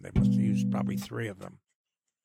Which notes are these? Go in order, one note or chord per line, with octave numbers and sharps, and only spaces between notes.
B2 G3